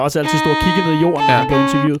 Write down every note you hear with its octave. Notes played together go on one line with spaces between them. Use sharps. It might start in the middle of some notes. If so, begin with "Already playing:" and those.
D#4
A4
C#4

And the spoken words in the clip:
også altid stod og kiggede ned i jorden, når Ja. han blev interviewet.